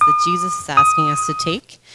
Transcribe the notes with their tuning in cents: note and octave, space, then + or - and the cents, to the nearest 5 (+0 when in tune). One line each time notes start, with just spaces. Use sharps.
D#6 -45
D#6 +10